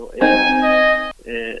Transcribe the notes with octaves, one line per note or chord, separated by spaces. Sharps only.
C4 D#4 G#5
D#5